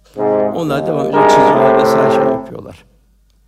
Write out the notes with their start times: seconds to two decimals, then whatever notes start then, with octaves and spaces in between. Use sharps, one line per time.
0.16 G#2 C3
0.67 D#2
1.12 G#1 G3 G#3 D4 A#4
1.53 A2 C3